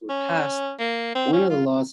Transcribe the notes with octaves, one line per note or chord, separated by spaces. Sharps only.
C#4
A#3
C4
C#4
F4